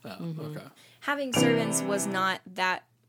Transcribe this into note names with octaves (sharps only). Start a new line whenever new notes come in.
C3 E3 D4 D7 F7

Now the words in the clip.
Oh, mm-hmm. okay. Having servants was not that